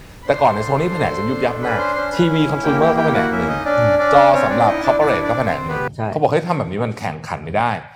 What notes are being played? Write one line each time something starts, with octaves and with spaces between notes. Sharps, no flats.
B5
D4 C5 C6
A4
A4
D4
C#4 B4 B5
C5 C6
C#4 C5 C6
B4 B5
E4
A#3 G4 G5
G4 G5
E4 G4 G5
F#4 F#5
C#4 E4 E5
D#4 D#5
C#4 D4 D5
C#4 D4 D5
C4 C#4 C#5
D4 D5
D#4 E4 D#5
D4 D5
D4 E4 D5
D4 D5
C4
C4 C5
B3 G4 B4